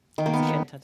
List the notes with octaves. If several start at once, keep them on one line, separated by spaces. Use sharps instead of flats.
D#3
A#3
B3